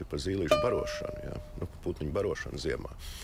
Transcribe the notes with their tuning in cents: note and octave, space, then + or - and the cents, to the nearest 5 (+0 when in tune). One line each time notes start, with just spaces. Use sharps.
D5 +45